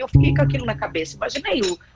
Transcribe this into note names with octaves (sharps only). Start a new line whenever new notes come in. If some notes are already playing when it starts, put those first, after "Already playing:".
C#3